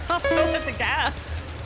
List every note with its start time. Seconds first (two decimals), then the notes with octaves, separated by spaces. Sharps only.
0.24 C#5
0.31 E4
0.37 D#5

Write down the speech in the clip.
I'll still hit the gas.